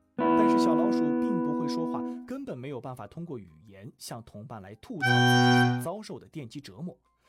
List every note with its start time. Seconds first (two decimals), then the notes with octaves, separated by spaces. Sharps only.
0.19 B3 E4
5.03 B2 G5